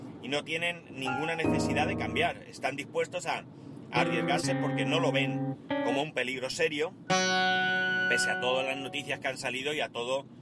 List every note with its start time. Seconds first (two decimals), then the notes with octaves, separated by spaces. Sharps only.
1.05 G5 G#5 F6
1.44 A1 E2 A#3 D#4 D#7
3.96 E3 F3 C4
4.44 C#3 C4
5.71 C#4 D4
7.10 F#3 F#6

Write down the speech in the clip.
y no tienen ninguna necesidad de cambiar. Están dispuestos a, arriesgarse porque no lo ven como un peligro serio, pese a todas las noticias que han salido y a todo